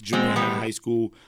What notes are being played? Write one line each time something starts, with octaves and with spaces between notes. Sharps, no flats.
B2 G#3 C4
G3 B3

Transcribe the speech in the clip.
Junior high, high school,